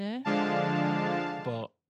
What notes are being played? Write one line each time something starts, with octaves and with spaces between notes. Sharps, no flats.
D3 F3 G#3 D4 F5 A5